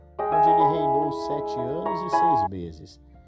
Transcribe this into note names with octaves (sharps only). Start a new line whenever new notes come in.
G#3 D#5 G5
E5 G#5
G#3 G5 A#5
G#5 B5
E4
E4
G#3
E4
E4 A#5 C#6
E4 G#5 B5